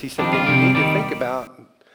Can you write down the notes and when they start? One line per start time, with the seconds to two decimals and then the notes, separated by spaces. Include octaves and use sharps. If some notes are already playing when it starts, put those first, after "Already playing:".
0.18 F2 D#3 G3 D4
0.33 F4
0.46 F2 C3 G3 D5
0.75 D#3 G3 D5